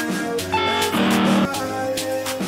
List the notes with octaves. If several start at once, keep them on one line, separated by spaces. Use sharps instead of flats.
G#4 A5
G3 A#3 D#4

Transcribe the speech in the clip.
Everybody